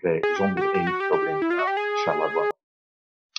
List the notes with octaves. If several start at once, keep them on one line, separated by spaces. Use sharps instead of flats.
G#4
G4
F#4
G4
G4
F#4
G4
G4
E4
F4
F#4
G4
G#4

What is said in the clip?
rijd zonder enig probleem naar Charleroi.